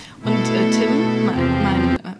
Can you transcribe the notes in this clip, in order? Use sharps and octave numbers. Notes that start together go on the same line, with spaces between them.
B2 A3 E4 A4
E2 C3 F3 C4 G4